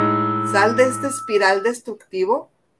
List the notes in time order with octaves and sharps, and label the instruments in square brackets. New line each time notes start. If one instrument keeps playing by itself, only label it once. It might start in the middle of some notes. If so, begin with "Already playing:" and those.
Already playing: [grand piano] A2 G#3 D#4 [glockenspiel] E6